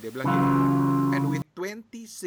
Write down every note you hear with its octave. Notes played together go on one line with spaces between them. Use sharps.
C#3 E3 F#3 F4